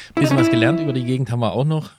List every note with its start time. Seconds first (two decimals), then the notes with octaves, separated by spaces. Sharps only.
0.17 E4
0.24 D#4
0.31 C#4
0.38 E4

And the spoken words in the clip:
Bisschen was gelernt über die Gegend haben wir auch noch.